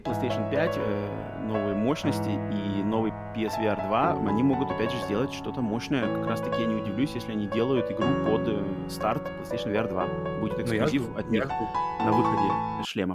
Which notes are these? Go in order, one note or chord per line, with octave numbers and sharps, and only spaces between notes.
G#2 E3 E5 G#5
C#5 E5
B4 D5
C#5
B4
C#5 E5
G#2 E3
A5
E5 G#5
E5 G#5
F#2 D3 F#3 F#5 A5
G#5 B5
F#5 A5
C#5
C#5
C#5
A2 E3 C#5
C#5
B4
C#5
C#5
B4 D5
E2 C#3 F#3 C#5
C#5
C#5
C#5
B4 D5
B4 D5
E2 D3 F#3 C#5
C#5
B4
F#5 A5
G#5 B5
A2 E3 F#5 A5
G#5 B5
A5 C#6
G#5 B5
A5 C#6